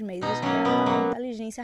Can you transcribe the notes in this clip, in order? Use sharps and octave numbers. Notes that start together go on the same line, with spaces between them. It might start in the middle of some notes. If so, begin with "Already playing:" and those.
B2 D#4
F#3 A#3 C#4
B2 B3
F#3 A#3